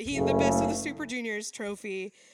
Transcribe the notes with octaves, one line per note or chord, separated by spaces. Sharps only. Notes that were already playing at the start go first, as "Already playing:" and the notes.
F#1 C#3 A3